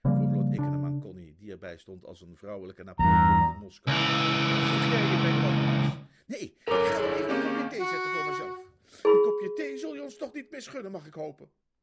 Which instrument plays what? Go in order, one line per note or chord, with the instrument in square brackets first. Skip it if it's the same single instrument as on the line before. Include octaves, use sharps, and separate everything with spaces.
[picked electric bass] C#3 F3 G3 A#3
C#3 D4
[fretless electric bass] E2 G2 [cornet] A#5
[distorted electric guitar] C#2 E3
[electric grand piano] G#1 F#2 [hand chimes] A4 C#5 [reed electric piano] A#4 D6 [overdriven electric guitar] E5 A#5
[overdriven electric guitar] D#3 E4 [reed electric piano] G#4
[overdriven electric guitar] D#2 [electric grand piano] A#3 C#4 G4 [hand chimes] C4
[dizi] F#4
[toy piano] G#4 B5